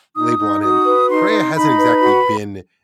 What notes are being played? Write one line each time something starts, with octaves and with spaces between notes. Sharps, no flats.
D#4 D#6
D#4
F#4 D#6
B4
D#4 C6
D#4
D#4 B5
B4
F#4